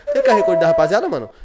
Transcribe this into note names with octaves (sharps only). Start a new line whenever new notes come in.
D5
C#5
C5
B5
E5